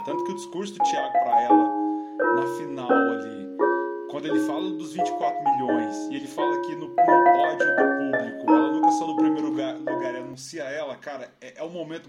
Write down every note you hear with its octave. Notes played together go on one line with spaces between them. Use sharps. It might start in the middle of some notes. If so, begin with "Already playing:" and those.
Already playing: A#5
F4 C#5
C#4 A#4 C#5 G#5
D#5
F5
G#5
D#4 G#4 C#5 G#5
F4 A#4 C#5
C#4 A#4 C#5
F4 G#4 C#5
D#4 G#4 C#5
F4 G#4 C#5 F5
F5
G#5
D#4 G#4 C#5 D#5
F4 C#5
F5
F4 C#5 D#5
F5
D#5
C#5
C#4 G#4 C#5 D#5
D#5
D#4 A#4 C#5 A#5
G#5
D#4 A#4 C#5
F4 C#5 D#5